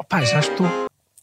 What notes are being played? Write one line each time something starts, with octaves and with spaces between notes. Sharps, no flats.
F#4 D5
C#3 A#3 B3 C#4 D#4 G4
F3 G#3 C4 F4 G#4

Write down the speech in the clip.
Pá, já estou.